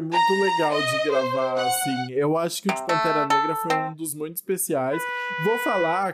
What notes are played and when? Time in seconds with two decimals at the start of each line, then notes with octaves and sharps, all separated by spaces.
0.12 A#5
0.72 D#5
1.12 C5
1.57 F#5
2.69 C3
2.89 A3
3.30 A4
3.70 C4
4.94 B4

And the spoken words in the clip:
muito legal de gravar, assim. Eu acho que o de Pantera Negra foi um dos muito especiais. Vou falar